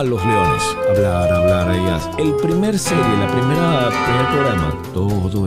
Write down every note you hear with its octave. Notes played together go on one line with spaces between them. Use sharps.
A4 D#6
C5
D#5
E4
G#4
E2 C3 B3 G#5
A4 A#4 D5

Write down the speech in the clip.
a los leones. Hablar, hablar, ellas. El primer serie, la primera primer programa, todo